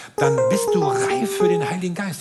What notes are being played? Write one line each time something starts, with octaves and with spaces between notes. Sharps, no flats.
G#4
A#4
C5
A#4
G#4
G4
G4
G#4